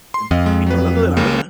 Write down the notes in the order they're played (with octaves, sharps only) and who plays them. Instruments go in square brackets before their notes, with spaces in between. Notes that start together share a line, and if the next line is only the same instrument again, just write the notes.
[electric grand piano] C6
[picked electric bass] F2 [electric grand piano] D#5 F5
[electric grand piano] G#3
F#3 B4
C#2 C#3 A#3